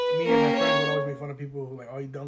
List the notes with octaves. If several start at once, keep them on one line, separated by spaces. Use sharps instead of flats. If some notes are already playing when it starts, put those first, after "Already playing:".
Already playing: B4
A#3 C#4 G4 A#4
C#5